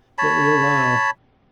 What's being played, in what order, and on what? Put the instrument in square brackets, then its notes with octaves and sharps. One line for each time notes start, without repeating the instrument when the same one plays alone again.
[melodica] C#5 A5 B5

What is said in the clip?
that we allow,